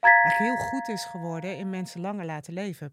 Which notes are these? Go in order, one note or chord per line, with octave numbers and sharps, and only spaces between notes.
F5 A#5 G#6 A6 B6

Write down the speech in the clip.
eigenlijk heel goed is geworden in mensen langer laten leven.